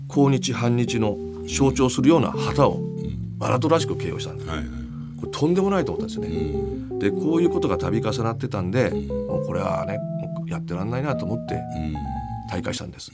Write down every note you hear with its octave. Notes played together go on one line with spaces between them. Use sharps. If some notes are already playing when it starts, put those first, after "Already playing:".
Already playing: C#3
F#3
A#3
E2 G4
E2
B3
G#3
C#3 A4
F3
A2
A2
D3 G4
D#2
A#3
D3
D2 G4
F#4
D2 G4
G#4
A3 A4
G#4
A2 G4
G4
C4
F#4
F#3 G4
A4
E2 G4
C#3
G#2
G#2
G#3 G#4
B4
D3 C5
E3 E5
E3
E3
E2
A#3 D#5
A#2 F#5
A3
G#5
G5
G#5
A2
B3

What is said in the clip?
抗日反日の象徴するような旗をわざとらしく掲揚したんです。はいはい。これとんでもないと思ったんですよね。うんでこういうことが度重なってたんで、もうこれはねやってらんないなと思ってうん。大会したんです。